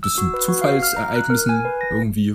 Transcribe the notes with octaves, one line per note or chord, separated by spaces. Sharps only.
E6
F#4
B4
F#4
F5
F6
A#5
F#6
A#4
G#5
B4
A#6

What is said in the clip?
bisschen Zufallsereignissen irgendwie